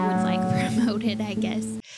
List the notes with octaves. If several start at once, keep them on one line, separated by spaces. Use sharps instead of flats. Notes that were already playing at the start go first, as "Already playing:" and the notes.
Already playing: F#3 D4
A2
A3
A3
A2
A3